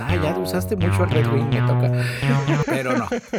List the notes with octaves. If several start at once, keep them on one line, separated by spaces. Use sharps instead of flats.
F#2
G2
B2
A#2
B2
C#3
D3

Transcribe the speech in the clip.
Ah, ya usaste mucho al Red Wing, me toca. Pero no,